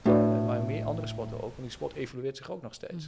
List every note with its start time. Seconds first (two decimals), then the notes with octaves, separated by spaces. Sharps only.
0.06 A2 A3 D4 F#4 B4 D5